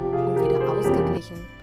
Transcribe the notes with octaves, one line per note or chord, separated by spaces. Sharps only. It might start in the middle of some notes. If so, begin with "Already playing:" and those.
Already playing: C3 F3 C4 G4
F4 G#4
G4 A#4
G#4 C5
F2 E3 A#3 C#4 G4